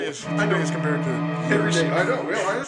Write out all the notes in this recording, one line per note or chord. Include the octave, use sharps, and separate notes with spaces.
D3 E3 D#5